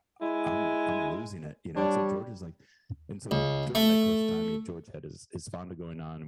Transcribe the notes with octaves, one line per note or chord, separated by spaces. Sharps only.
G#3 E4
G3 D4 C#5
C#2
A3